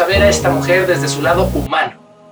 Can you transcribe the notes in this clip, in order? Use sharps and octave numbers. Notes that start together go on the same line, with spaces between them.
D#2
C#3
C#3
B1